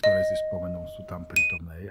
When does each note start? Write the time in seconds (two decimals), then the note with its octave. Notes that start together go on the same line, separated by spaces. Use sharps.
0.04 D#5
1.36 D#7